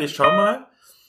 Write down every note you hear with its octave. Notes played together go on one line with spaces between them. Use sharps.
D#5